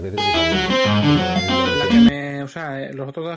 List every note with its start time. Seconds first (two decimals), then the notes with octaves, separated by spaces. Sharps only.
0.18 G#4
0.34 E4
0.52 F#3
0.70 C4
0.84 G#2
1.03 D3
1.17 F#3
1.36 F5
1.49 C4
1.65 B4
1.90 A#3